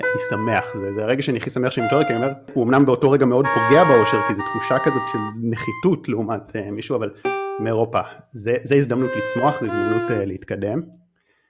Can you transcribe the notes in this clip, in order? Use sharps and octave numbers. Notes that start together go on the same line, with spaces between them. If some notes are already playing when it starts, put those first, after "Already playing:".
B4
F5
A#4 C#5 G#5
G4 A#5
C6
G4
C5
F4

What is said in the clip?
אני שמח, זה, זה הרגע שאני הכי שמח שאני מתעורר, כי אני אומר, הוא אמנם באותו רגע מאוד פוגע באושר, כי זו תחושה כזאת של נחיתות לעומת uh, מישהו, אבל מאירופה, זה, זה הזדמנות לצמוח, זו הזדמנות uh, להתקדם.